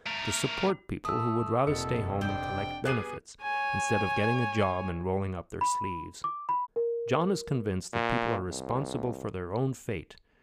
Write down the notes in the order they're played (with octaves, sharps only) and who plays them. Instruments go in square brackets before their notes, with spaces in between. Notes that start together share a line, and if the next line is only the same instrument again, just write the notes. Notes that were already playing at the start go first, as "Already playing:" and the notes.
[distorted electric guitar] A3 A#4
[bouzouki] A3 [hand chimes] D#6 E6
[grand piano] F1 F2 C#7 [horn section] A#2 A4
[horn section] D4 D5 G5 [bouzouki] C5
[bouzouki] G3 B3 [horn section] G#4 [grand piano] F#6 C7 D#7
[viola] C#5 G#5
[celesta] B5
D6
B5
A#4
[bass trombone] A#2
C2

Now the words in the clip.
to support people who would rather stay home and collect benefits instead of getting a job and rolling up their sleeves. John is convinced that people are responsible for their own fate